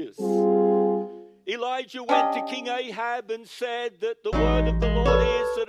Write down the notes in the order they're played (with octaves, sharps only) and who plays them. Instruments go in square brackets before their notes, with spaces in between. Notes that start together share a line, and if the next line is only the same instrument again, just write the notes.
[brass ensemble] G3 C4 F4 G#4
[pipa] C#4 D4 G4 D#5
[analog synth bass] A1 [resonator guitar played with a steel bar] F#3 G#3 D#4
[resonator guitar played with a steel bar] G#3
[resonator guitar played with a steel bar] A4 C#5 [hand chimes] B4